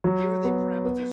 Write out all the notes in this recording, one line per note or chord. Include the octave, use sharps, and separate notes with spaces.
F#3
B3
B3